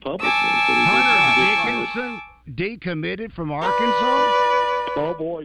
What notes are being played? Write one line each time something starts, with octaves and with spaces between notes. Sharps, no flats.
G#5 A5 C#6 D6 E6
B4 D5